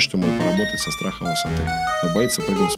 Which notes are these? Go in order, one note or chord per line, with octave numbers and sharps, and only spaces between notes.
A#2
D#4
A#6
D6
F5
E2
F#5
D#5
B6
A4
G#4